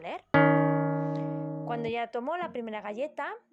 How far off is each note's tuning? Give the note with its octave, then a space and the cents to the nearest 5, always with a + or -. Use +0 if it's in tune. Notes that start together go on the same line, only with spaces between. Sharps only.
D#3 +0 C#4 +20